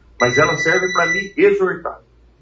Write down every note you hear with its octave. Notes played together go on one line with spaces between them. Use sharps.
B6